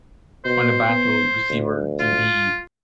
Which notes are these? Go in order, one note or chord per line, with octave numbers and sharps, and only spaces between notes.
B2 C5
B3
D2
F4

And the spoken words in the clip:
on a battle receiver DB,